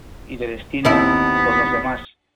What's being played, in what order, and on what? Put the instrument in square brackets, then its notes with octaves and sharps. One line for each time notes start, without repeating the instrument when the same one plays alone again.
[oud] D#2 C4 E4 [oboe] B3